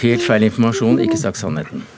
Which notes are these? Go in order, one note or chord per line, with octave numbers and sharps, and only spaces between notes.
F4
G4
E4
F4
E4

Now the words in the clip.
Helt feil informasjon, ikke sagt sannheten.